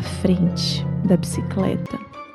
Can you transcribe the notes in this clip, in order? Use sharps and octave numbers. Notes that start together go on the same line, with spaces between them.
F2 C#3 F#3 D#5
C#5
A#4
F2 C#3 F#3
F#2 F3 A#4
C4
D#4